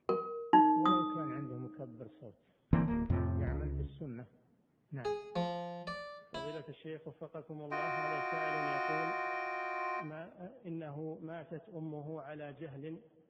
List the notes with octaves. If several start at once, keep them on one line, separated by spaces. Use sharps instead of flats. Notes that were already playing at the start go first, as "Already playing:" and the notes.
A#4
D#4
D#6
D3 E3 A#3 C4
D1 A#3
F2 A2 C3 F3
C#2
G#4
F3
D5
E4
F4 F#4 D#5 G5